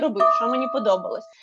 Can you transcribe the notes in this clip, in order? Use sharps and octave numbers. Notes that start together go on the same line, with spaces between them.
E5 D6 D#6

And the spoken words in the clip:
робив, що мені подобалось,